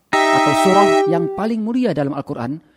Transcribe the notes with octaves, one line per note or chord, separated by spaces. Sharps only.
D#4 G4 E5 G5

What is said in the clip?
atau surah yang paling mulia dalam Al-Qur'an